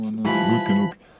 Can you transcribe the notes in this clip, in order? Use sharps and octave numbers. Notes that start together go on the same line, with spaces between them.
E3 F3 G3 B5